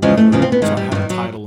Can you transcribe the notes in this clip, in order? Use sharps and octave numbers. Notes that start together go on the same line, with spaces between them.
E2 C#3 F3 G#3
A3
E2 C#3 F3
C4
B3
G2 D#3 G#3
G3
G2 D#3 F#3
F#3